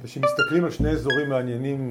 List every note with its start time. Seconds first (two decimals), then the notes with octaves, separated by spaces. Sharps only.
0.23 D5
0.39 F6
0.79 A#1
1.10 G#6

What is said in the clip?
וכשמסתכלים על שני אזורים מעניינים